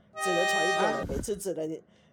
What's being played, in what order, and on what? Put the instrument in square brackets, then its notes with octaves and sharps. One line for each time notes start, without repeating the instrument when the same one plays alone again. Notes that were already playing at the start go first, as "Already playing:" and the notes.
[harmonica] G4 D#5